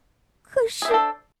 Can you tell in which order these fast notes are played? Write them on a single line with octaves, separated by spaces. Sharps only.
G#4 E5 C5 D4 A4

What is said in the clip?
可是，